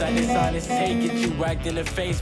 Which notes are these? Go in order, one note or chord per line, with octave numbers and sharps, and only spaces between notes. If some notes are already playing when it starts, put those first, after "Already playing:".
Already playing: C3 E3 G3
A#3
B3
B3
A#3
A#3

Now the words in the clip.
I dishonest take it, you whacked in the face.